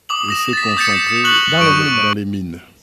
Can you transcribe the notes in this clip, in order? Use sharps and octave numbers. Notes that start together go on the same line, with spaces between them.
D6 D#6 F#7
D#6 A#6 E7
A6 B6
D#6 G6 A6 B6 C#7 E7
C#6 F#6 F#7 G7
C#6 D7